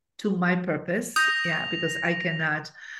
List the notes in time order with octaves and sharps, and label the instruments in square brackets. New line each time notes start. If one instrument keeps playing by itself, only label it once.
[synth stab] D#6 [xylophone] G6 [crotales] A#6 F7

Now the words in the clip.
to my purpose. Yeah because i cannot